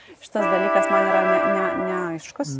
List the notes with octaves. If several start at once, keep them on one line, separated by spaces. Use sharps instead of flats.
D4 E4 G4 E5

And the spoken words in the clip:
šitas dalykas man yra neaiškus.